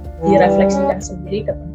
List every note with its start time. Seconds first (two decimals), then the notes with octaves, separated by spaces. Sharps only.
0.20 E3
0.39 G3
0.72 C#4